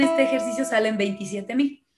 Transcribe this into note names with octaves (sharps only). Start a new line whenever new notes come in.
E4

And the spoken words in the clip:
este ejercicio salen 27 mil.